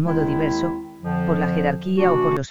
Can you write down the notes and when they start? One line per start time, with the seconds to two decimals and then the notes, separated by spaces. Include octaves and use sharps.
0.04 D#2 D#3 G#3 C4 E4
1.00 F2 D3 F3
1.97 C3 E3 A3 D4 F#4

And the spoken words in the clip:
modo diverso, por la jerarquía o por los